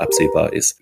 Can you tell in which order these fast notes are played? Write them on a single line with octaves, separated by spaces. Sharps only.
A#4 G4 A#5 B4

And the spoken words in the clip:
absehbar ist.